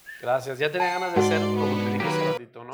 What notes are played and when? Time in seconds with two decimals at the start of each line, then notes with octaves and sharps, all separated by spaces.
0.80 F#5 A5 C7
1.16 G#2 F#4 D5 F#5 C6
1.57 B3 D4
2.00 D#3 F#3 A#3 G4 B4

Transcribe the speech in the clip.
Gracias. Ya tenía ganas de hacer, como te dije hace ratito, ¿no?